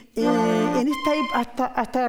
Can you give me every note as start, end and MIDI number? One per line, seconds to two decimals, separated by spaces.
0.20 0.80 53
0.20 0.80 62
0.91 1.40 84